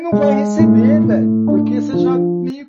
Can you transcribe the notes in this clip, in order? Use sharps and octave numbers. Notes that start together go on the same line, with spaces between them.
G#3
A2
A2
D4
F3